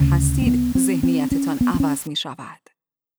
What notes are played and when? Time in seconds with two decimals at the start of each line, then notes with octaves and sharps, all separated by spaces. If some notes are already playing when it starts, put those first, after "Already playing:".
Already playing: D2 C#3 C#4
0.42 C4
0.47 B3
0.75 C4
1.03 C4
1.32 C#4
1.61 B3
1.74 C4
1.80 C#4